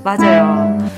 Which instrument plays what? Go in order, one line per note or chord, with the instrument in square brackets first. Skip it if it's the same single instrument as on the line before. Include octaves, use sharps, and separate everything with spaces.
[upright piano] G#2 [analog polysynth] E4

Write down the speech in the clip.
맞아요.